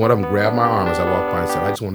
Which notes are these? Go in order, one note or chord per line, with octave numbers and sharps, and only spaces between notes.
B3
B3
D4
G4
D4
B3
B3
G4